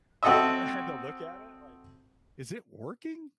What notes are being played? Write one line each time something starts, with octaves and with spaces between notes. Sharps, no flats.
C4 F#4 A4 D#5 E5